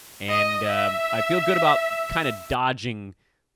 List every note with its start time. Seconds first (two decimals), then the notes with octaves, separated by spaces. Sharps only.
0.29 D#5
0.66 E5